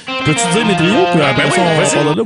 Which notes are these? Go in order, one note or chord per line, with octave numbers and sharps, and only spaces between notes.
C4
C4
A#3
F3
D#3
F3
D#3
F3
G#3
G#3
A#3
G#3
D#3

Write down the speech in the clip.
je peux-tu dire mes trios? Puis ah, après ben ça, on, parle de là.